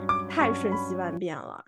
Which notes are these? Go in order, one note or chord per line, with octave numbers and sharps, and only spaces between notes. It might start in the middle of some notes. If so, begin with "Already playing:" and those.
Already playing: G2 F#3 C#4
D6
G2 F#3 C#4 C#6
B5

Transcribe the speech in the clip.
太瞬息万变了。